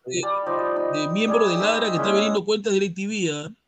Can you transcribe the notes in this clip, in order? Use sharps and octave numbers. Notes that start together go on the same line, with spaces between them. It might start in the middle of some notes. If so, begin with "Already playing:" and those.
G3 D5 B5
F3 G3 D#4
D#4
G3 G#4 C#5 E5
D#4 C5 D#5 E5
G#3 A#3 C#4 E4